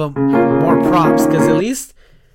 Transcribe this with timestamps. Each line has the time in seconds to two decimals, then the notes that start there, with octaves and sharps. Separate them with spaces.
0.16 C#3
0.33 A#3 C#4 F4
0.51 C#3
0.68 A#3 C#4 F4
0.86 D#3
1.03 A#3 C#4 F4
1.19 D#3
1.38 A#3 C#4 F4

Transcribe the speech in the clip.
a, more props because at least